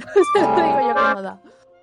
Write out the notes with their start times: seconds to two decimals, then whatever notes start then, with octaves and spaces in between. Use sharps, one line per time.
0.21 D6
0.36 A2 C3 G3 G#4
0.80 A#3
0.95 C#4 C5 D5